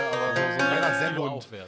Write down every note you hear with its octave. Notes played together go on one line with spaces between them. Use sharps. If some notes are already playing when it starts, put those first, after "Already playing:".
Already playing: A#3 G#6
D#4
F3
C#4 G6
F3